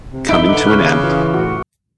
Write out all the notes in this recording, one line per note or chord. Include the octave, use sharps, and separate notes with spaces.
C3
F#2 D#4 E4 E5 D7 G7
D3 B4 D6
C#3 C#6 F6 F#6
E3 F4
A2 F#4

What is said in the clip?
coming to an end